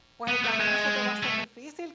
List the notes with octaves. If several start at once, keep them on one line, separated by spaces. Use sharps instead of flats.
B3
A3
G#3
A3